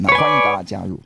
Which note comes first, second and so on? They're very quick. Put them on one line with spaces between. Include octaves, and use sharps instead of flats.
C#5 B4 G#5 D5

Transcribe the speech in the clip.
那欢迎大家加入。